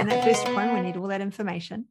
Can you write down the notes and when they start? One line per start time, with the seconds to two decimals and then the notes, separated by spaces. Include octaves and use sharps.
0.10 B3
0.22 B3
0.34 G#3
0.46 B3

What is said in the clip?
In that first appointment, we need all that information.